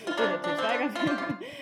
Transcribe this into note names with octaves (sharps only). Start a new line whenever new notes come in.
F4
C3 F3 A#3 D4
D4
C4
D4
F4
G4
F4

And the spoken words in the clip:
oder Til Schweiger Filmen.